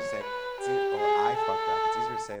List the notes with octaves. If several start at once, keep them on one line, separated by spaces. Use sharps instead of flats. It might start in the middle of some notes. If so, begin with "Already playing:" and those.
Already playing: C#5
B4
G4
G#4
A4